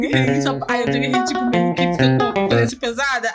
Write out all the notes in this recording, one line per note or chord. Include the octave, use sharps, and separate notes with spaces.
C3
C#3
B3
C#3
F#4
F#4
F3
F3
C3
G#4
G3
A#2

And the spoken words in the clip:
o Hae, só- aí o Jung Hae, tipo, meio que fica com a consciência pesada.